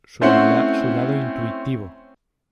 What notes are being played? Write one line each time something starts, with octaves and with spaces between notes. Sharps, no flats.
A3 C4 C#4 E4 C5 F#5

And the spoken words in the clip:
su, lado intuitivo.